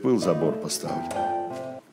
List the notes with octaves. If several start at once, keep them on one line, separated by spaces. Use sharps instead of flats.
D#4 F4 B4 D5
A3
F#4
E2 G5
F3 D5 G5
C3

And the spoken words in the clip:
был забор поставлен.